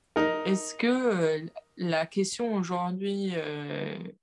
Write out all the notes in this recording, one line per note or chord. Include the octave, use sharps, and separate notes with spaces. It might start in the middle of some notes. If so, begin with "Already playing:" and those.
D#4 A#4